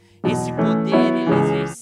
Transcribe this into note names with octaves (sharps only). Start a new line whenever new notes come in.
E2 B2 F#3
E3 A3 C#4
F#3 B3 E4 C#5
C#2 C#3 E3